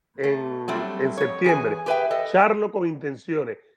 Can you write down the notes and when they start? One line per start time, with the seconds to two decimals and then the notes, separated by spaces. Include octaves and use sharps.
0.24 A3
0.68 F#3 G3 A3 C4
1.17 F2 C#5
1.44 E2 G#4 B4 G#5
1.86 G4 G#4 B4 C5 E5 G5
2.11 A4 D#5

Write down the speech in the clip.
en, en septiembre. Charlo con intenciones.